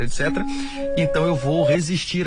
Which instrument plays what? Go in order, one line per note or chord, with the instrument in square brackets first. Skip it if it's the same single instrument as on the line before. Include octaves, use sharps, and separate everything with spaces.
[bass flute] C#4
C#5
D5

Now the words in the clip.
etc. Então eu vou resistir